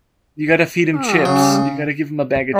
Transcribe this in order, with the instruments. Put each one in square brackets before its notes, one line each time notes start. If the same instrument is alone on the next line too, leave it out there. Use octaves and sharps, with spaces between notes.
[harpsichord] C#3 [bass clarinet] C#4